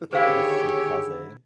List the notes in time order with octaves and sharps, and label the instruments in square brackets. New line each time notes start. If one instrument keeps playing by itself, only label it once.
[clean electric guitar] D3 D#3 E4 [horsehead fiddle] G4 C#5 [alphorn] G#4 [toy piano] C5 F5